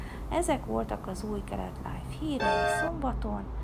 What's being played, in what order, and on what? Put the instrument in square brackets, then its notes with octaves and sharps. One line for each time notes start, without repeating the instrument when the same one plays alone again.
[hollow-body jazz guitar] G#4 C#5 [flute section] D#5 F5 [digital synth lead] A5 [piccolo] G6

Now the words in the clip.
Ezek voltak az új kelet live hírei szombaton,